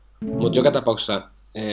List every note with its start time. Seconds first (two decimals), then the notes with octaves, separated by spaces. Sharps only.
0.22 A3
0.27 C#4
0.33 C3
0.38 D#3
0.44 F3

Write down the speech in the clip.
mut joka tapauksessa